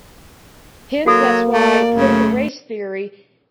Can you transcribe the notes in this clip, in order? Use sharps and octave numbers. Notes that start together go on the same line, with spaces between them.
F#3 A#3 F#4 A4
A3 D5
F#2 C#3 A3